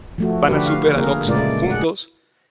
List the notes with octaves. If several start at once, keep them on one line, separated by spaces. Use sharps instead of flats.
F3 A3 F#4
D3 D4 F#4 G4 B4
F5
A#3 G#4 A#4
A#2 C#3 G#3 A3 F4 D5
G#4 F#5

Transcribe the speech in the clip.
van al súper, al Oxxo, juntos,